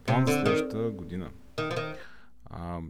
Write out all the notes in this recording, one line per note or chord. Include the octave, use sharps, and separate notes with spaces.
C3
D3
D#3
D#3
F3
D#3